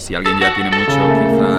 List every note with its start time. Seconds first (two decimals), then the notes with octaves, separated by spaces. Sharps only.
0.26 A4
0.41 F#4
0.73 A4
0.88 C#3
1.05 A#3
1.09 A3
1.29 A#3